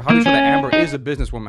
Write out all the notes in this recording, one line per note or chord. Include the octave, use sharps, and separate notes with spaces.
A#3
C#4
D#4